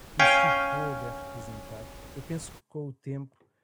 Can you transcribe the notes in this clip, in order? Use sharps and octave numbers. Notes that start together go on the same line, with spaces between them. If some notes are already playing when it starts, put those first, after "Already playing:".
C#4 F5 G5 G#5